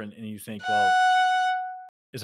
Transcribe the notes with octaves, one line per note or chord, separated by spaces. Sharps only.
F#5